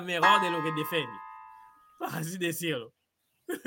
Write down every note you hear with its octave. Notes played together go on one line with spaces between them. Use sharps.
A5 B5 C6 D#6 G#6 A#6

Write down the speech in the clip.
mejor de lo que defiende, para así decirlo.